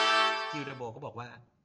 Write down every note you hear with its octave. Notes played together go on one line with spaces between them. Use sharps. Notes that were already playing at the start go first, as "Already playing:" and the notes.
Already playing: A3 E4 G4 A4